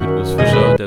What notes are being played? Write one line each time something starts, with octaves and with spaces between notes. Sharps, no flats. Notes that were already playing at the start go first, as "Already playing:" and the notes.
Already playing: F#2 D#3 F#3 E5 F#5
E2 B2 G#3 D#5
B4